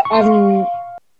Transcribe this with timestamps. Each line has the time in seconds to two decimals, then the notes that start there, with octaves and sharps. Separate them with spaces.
0.05 C#6
0.13 C6
0.21 F5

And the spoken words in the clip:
but, um